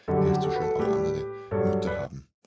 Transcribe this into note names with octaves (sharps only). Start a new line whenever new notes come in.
F#2 D3 G3 F#4 A4
G4
F#4
G4
F#4 A4
B4
F#4 A4
A2 G3 G4 B4
G2 F#3 A4 C#5
B4 D5